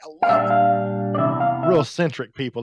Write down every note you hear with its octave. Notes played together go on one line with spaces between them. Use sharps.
F5
A#2 G3 D4 E5
F5
D5
E2 C3 E3 E5
F5
E5